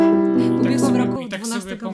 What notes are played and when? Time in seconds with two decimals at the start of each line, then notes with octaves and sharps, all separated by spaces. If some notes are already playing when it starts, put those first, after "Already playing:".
Already playing: G3 E4
0.12 G3
0.35 B2
0.59 B2
0.82 G3